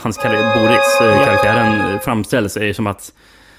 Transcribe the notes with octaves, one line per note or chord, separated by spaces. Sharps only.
C5 C#5 G#5 D#6